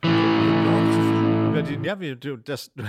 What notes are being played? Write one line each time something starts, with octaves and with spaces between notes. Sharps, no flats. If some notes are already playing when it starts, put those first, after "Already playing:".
A2 E3